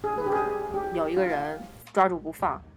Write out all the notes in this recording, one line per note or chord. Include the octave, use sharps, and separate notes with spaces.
G#4
B4
G4
G#4
G4
F4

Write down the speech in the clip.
嗯，有一个人抓住不放，